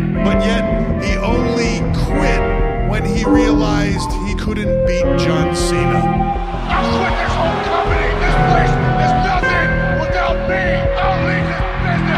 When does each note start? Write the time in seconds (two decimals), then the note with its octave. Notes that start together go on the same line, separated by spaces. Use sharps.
0.12 D2 A2 G3 A3 C5 E5
0.60 D#2 G3
0.93 F#2 D5
1.26 B2 A#3 C4 E4 F4
1.57 E3
2.06 D#4 G4 A#4 C#5 E5 F5
2.97 A#4 G5
3.24 D4 G4 B4 D#5 B5 C6
3.50 D#5
3.96 A5 C6
4.62 C5
5.02 F3 C#4
5.34 G5
6.76 A#3 C#5
7.44 C4 G4 G#4 G#5
8.26 E2 C3 D#3 E3 G3 A#3
8.81 E4 F#4 B4 D5 E5
9.43 C5 C#5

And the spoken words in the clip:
But yet he only quit when he realized he couldn't beat John Cena. I'll quit this whole company. This place is nothing without me. I'll leave this business.